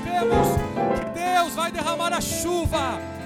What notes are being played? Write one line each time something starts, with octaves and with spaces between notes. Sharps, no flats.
A#4
C#3 E3 G3 C4 F4 G#4
E3 G3 A#3 C#4 F4 E5 G5
C5 E5